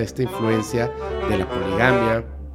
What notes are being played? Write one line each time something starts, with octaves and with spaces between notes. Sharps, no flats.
F#3
G3 C5
A3
B3
A4
G3
A3 F#4
G3
F#3
C3
B2 B4
C3
E3
F#3
G3